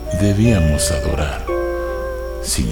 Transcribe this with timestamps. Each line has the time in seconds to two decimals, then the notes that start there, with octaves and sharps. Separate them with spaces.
0.06 D#5
0.44 D#2 D5 D#7
1.47 F4 C5 C#6